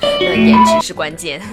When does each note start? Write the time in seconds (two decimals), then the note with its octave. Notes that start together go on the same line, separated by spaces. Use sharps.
0.03 D5
0.21 F#4
0.35 A2
0.54 B5
0.67 E5